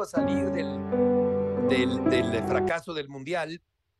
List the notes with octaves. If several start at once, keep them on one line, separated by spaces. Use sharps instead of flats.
F#2 D3 G3 C#4
B3
B3
C4
E4
F#4